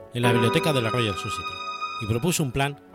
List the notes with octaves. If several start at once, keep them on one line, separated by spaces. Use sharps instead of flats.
G3 B3 D#6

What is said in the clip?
en la biblioteca de la Royal Society y propuso un plan